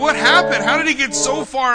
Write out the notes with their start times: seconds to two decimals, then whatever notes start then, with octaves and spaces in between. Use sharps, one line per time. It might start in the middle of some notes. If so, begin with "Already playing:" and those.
Already playing: D3 A3 D4
0.23 B4
0.28 C#5
1.06 D3 G#3 D4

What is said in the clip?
what happened? How did he get so far